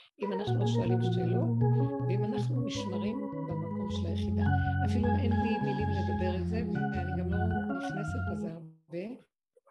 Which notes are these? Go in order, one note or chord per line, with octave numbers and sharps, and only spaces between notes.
B4
A#4
G#4
A#2 F#4
A#3 G#4
A#4
A#2 F#4
F3
A#2
A#3
B2 G#4
C#4
B2
G#3
B2
C#4
G#2 B4
G#3
C#4
D#3
G#2
G#3
F#2
G#3
F#2
G#5
C#3 F#5
F#2
G#3
F#2 G#5
G#3
G#5
B3
C#3
F#2
G#3
F2
F3
G#3
C#3 F#5
F2
F3
F#2 F#5
G#3 F#5
C#4 F5
F#5
D#3
F5
F#2
G#3